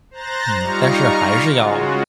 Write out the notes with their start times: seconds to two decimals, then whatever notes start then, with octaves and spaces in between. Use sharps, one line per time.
0.11 C5 A#5 F#6 A6 A#6
0.58 G3 D#4 F4 A#5 C#6 F6
1.53 C#3 G#3 F4 F#4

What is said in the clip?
嗯，但是还是要